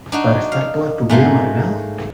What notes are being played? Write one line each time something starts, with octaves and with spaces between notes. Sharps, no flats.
D4 D#4 F#4
F5
G#2 A3 A#3 C6